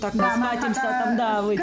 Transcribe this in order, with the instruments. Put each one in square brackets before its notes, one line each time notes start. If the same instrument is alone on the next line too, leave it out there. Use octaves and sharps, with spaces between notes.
[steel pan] D5